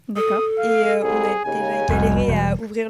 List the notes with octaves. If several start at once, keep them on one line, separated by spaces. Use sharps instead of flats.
A4 D#6
F5
C2 G#4
D#2 C#3 G#5
F1 C2 F2 B2 G3
E1